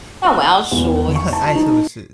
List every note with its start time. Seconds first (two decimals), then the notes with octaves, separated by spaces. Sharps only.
0.25 F#5
0.72 E2
1.15 C#6
1.33 A5
1.55 D#4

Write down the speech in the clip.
但我要说，你很爱是不是？